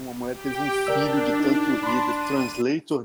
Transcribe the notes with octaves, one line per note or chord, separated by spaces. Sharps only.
G4 G5
D4 A#4 D5 E6
D#4
B5 C6
D#7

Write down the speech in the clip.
uma mulher, teve um filho de tanto rir. The translator